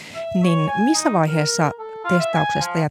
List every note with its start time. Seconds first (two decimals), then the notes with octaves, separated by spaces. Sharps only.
0.15 E5
0.43 C#5
0.68 G#5
0.94 D#4
1.27 A#4
1.79 A4
2.04 F4
2.19 E5
2.34 G#5
2.60 F3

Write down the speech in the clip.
Niin missä vaiheessa testauksesta ja